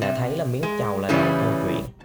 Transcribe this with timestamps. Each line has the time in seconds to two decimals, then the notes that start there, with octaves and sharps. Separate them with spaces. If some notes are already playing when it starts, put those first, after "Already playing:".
0.02 C3
0.63 G#3
1.09 A2 C#3 E3 G3 C#4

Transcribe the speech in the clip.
đã thấy là miếng chầu là đầu câu chuyện.